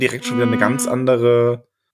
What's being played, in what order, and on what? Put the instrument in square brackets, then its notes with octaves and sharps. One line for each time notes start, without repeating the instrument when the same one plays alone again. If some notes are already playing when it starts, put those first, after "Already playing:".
[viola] B3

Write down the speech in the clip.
direkt schon wieder eine ganz andere